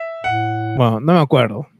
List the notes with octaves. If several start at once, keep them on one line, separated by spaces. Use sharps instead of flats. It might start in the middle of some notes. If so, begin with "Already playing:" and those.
Already playing: E5
A2 F#5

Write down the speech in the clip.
bueno, no me acuerdo.